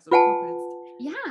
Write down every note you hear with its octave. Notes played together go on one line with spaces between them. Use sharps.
F4 B4 F#5 G#5 A5